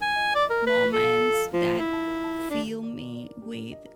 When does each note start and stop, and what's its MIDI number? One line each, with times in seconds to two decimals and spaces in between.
0.02 0.32 80
0.35 0.45 74
0.50 0.65 70
0.67 0.87 71
0.93 1.44 69
1.53 1.78 53
1.79 2.45 64
2.50 2.61 62